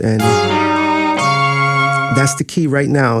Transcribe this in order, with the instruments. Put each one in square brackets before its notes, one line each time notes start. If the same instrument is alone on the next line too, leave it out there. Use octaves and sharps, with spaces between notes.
[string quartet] G2 F#3 G#4 [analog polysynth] F5
[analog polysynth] G3 [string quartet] D#4
[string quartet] C#3 C#6 [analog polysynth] F5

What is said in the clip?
And that's the key right now.